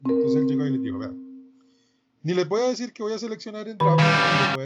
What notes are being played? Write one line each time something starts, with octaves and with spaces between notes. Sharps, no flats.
C4 A#4
D#3 B4
C#3 G3